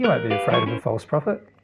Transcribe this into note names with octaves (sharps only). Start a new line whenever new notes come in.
A#4 F#6
G4 B4 F5
E3 F3 G#3 C#6
C#4 E4 A#4 C5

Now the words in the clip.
You won't be afraid of a false prophet.